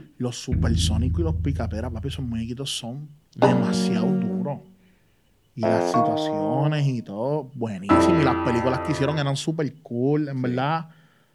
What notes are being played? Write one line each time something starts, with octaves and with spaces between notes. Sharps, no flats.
G#1 E2
F#3 A#3 D4 G#4 B5
F2 E5
D#3 F5 C#6
F2 G3 E4 E6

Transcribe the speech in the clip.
los supersónicos y los picaperas, papi, esos muñequitos son demasiado duros. Y las situaciones y todo, buenísimo. Y las películas que hicieron eran súper cool, en verdad.